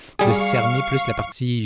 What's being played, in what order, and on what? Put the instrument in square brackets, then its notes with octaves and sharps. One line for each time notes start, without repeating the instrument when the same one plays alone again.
[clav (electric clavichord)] G3 G#4 [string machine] F5 C#6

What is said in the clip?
de cerner plus la partie